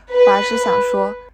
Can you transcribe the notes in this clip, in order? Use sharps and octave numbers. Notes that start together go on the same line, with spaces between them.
B4